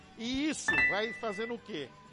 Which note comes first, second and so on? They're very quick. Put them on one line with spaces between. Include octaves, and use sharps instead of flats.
A6 E7 B6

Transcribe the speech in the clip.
E isso vai fazendo o quê?